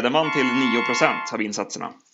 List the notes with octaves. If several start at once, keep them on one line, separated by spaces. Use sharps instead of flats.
F5 A5 A#5 C6 C#6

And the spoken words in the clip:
Den vann till 9% av insatserna.